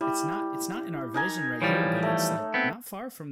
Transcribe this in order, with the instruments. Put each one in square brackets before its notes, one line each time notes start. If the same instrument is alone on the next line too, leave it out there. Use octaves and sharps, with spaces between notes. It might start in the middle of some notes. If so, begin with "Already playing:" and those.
[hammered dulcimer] G3 [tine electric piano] E4
[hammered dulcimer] D#4 A#4 G#5
[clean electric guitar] E3 F3 G3 [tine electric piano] C#5
[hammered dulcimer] A3
[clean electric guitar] B3 C4